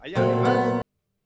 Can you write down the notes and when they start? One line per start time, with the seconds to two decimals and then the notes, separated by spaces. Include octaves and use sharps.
0.15 A#2 F#3 A3 C4
0.45 B3